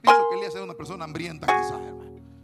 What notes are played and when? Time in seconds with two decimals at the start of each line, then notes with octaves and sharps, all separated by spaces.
0.07 A#4 G#5 C6
1.48 F#4 G#4